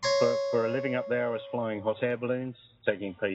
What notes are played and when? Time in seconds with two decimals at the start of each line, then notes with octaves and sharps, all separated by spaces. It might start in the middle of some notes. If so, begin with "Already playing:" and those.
0.03 C#5 A#5 C6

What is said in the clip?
for for a living up there, I was flying hot air balloons, taking